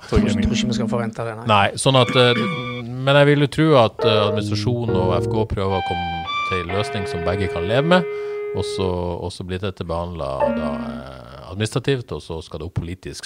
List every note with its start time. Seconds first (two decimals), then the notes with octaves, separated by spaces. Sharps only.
0.17 G#3 A#3
1.96 B4 C#6 D6
3.99 A4 A#4 D#5
4.40 G#2
4.88 C2 A2 F#4 A#4
5.70 G5
6.27 D6
6.70 G#4 F5
10.40 A#3 B3 C#5 D5 A5